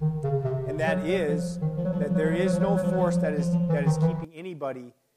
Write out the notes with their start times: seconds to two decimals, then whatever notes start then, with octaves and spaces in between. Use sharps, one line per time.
0.01 D#3
0.24 C#3
0.44 C3
0.66 C3
0.87 F#3
1.08 F#3
1.29 F3
1.62 D#3
1.77 F3
1.85 F#3
1.93 F3
2.00 F#3
2.08 F3
2.15 F#3
2.24 F3
2.31 F#3
2.38 F3
2.45 F#3
2.53 F3
2.60 F#3
2.68 F3
2.75 F#3
2.83 F3
2.91 F#3
2.98 F3
3.22 F#3
3.38 F3
3.53 F3
3.69 E3
3.86 D#3
4.02 E3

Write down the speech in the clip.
and that is that there is no force that is, that is keeping anybody